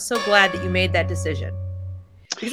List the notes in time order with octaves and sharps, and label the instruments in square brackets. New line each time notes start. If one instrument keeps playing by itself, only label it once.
[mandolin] C#5 D5
[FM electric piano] F#2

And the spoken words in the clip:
so glad that you made that decision. Because